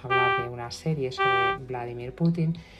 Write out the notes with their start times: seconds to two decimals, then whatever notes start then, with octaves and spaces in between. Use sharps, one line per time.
0.10 G4
1.19 G4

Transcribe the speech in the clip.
a hablar de una serie sobre Vladimir Putin